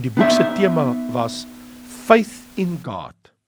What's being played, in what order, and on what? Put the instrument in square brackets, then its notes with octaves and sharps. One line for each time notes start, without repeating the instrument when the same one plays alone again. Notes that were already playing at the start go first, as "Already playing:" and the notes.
[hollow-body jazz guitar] B3 D#4 E5